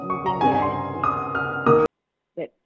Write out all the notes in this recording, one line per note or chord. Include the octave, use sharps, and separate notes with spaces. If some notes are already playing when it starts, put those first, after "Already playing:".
Already playing: C#4 D#6
C#6
A#5
G2 G3 C4 G#5
G#5
C6
D#6
F6
D#3 A#3 D#6